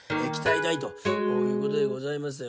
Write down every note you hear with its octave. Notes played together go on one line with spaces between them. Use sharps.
D#3 A#3
G#4 B4
G#3 F#4 C#5